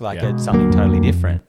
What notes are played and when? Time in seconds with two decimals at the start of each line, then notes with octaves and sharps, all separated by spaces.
0.23 B2 G#3
0.52 D2 F#3 A#3
0.70 F2